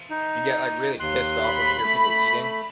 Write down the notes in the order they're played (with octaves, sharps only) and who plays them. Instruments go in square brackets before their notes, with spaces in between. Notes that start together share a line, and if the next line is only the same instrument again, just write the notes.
[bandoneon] D#4
D#2 C6 F#6
[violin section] B5
[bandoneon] A3